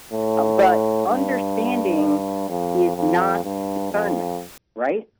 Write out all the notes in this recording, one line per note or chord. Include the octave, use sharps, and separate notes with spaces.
A2
G2
F2
F2
G2
F2